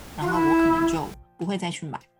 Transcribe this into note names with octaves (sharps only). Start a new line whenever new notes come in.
F4
F#4
E4